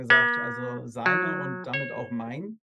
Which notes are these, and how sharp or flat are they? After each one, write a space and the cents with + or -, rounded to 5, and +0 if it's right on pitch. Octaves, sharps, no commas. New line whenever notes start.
A#3 +45
F#3 -25
C#5 -25